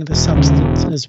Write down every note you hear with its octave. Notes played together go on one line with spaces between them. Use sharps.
E1
D#2 C#3
E1